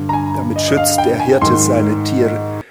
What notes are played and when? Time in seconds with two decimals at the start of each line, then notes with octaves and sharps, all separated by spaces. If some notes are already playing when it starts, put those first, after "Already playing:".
Already playing: G2 D3
0.09 A#5
0.13 G#5
0.56 D#5
0.68 D#5
0.77 F5
0.98 G5
1.20 G#5
1.42 G#2 D#3 C6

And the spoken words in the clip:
Damit schützt der Hirte seine Tiere.